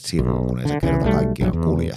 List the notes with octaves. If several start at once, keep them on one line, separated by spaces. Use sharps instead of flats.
B1
D3
C2 C#3 E3
B1 G3 A3
A#1 G2 F#3
E2